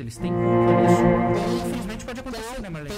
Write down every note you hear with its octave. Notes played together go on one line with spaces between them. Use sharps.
A#2 F3